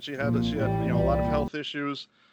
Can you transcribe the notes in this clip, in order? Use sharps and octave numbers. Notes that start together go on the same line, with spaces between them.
C2 A#2 F3
A1 A2 E3 G3
C2 A#2 G3